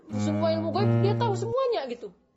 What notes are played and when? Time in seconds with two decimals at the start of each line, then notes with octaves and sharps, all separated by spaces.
0.11 G#2
0.76 A#2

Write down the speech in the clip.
semua ilmu gaib dia tahu semuanya gitu.